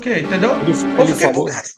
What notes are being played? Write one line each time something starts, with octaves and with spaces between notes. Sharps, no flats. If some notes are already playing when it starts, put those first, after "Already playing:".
G3 A3 C#4 D4 G4